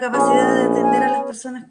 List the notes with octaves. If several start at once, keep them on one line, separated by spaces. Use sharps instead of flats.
A#1 B3 C#4 G#4
G#5